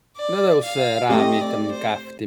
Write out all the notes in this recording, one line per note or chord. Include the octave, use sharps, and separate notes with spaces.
D5
F5
A3 C4 G4 D#5
D5
C5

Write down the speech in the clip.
no teus räämi tämän käfti,